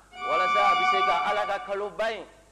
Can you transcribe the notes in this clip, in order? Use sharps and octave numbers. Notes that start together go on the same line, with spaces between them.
F#5 D6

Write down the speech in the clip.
walasa a bɛ se ka ala ka kaloba in